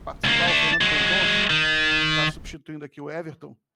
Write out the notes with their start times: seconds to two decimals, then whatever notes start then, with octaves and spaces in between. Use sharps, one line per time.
0.24 C#2 A#3
0.48 A3 D4
0.81 F#3 G#3
1.50 D#3